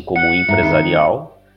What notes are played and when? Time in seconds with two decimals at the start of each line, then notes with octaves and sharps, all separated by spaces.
0.16 F#5 C#7
0.48 G#2 E5 A#5
0.63 D#3 C4 E5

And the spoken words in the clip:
como empresarial,